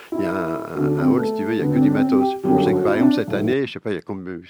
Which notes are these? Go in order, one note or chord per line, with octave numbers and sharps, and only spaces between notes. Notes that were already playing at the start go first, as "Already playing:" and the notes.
E4
D2 D3 F#4
D4
C4
B3
A3
D2 D3 B3
C4
D4
C4
C4
G4
G1 F#2 D3 G4
F#4
F#4
E4
C4
D4
B1 A2 E3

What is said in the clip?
il y a un, un- un hall, si tu veux, il y a que du matos. Je sais que par exemple cette année, je sais pas, il y a, combien- je